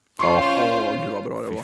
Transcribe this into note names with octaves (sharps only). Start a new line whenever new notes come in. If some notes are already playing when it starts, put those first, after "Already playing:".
C#4 F4 C5 C6 C#6 C7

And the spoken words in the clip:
Åh, Åh gud vad bra det fy var.